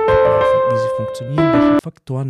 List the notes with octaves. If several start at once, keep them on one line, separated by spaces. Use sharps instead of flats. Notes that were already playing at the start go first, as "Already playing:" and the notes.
Already playing: A4
C5
D5
C5
E4
D4